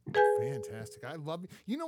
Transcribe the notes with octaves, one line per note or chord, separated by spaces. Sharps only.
G#4 B4 G#5 G6